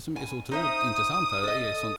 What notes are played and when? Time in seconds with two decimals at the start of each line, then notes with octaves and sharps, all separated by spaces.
0.16 G#5
0.51 D#4 C5 E5 D#6
1.43 A4 D#5